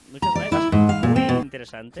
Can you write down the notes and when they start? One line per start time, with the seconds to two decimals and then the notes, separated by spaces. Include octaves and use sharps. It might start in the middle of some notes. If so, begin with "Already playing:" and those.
0.22 A#5
0.35 D5
0.52 E4
0.72 G#2
0.89 F5
1.03 A#2
1.16 C4
1.29 B2